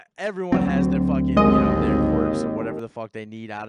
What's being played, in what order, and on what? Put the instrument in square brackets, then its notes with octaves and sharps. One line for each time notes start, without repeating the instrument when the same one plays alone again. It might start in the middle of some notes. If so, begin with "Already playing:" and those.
[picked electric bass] D2 F#3 C4
[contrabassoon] G#1 [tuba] D#2 [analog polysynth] G#3 D#5